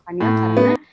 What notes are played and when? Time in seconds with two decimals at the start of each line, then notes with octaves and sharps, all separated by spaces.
0.21 A2
0.57 B3